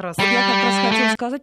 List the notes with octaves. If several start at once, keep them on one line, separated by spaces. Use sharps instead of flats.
G3
A3